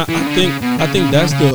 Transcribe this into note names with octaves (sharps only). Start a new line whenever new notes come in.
E3
C#3
D3
C#3
B2
C#3
C#3
D3
C#3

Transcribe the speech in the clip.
I, I think I think that's the